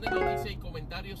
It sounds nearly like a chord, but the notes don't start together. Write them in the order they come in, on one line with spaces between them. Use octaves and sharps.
F#5 F#4 C#5 G#4 F5